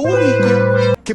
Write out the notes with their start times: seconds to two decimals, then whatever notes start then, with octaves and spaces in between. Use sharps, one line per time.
0.04 A2 C5
0.13 B4
0.20 C5
0.39 G3 B4
0.74 G3 C5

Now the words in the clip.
único que